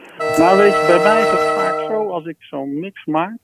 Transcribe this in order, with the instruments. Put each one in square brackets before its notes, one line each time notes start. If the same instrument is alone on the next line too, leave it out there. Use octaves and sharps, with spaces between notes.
[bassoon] D#3 [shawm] E5